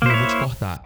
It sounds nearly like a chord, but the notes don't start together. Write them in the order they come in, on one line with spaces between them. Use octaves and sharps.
A#3 C5 E4 C#5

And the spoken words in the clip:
Eu vou te cortar.